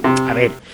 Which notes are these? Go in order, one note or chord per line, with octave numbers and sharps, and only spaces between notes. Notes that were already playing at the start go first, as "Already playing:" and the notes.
C3